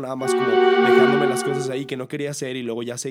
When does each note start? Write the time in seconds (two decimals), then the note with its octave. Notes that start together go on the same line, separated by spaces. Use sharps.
0.23 A#3 F#4 G4 F#5